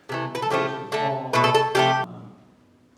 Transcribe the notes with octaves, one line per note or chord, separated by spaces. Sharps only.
C3 E3 A3
B4
A4
A2 F3 A3 G4
D3 A3
B2 A3 B4
A4
A4
C3 F3 A3 G4